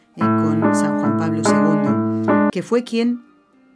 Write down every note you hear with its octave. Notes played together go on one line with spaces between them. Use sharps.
A2
G#3 D4
A2
G#3 D4
A2
G#3 D4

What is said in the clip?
eh, con San Juan Pablo II, que fue quien